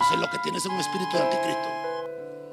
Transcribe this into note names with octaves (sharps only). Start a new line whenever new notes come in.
F5 B5
G#5 C6